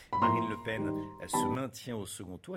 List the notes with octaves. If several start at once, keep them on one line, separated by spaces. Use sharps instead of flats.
B5
A2 F3 A#3 A#5 C6
G#2 D#3 G3
D#3 G3 B3 A5 B5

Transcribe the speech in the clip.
Marine Le Pen se maintient au second tour.